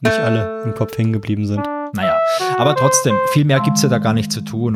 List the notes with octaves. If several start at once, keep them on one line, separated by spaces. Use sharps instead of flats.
A3
D4
E5
F#4
C5
C5
D#3 G#3 F5 A5 C6 E6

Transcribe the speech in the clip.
nicht alle im Kopf hängen geblieben sind. Naja, aber trotzdem, viel mehr gibt's ja da gar nicht zu tun.